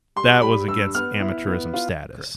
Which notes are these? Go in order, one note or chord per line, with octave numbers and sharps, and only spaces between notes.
G3 C6
G3 B5
G2 E6
B3 F6
E4
B3
F4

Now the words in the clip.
that was against amateurism status.